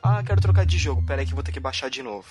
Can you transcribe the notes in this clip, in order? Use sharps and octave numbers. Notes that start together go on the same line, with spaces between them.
B2
F#2
F#2
E2
E2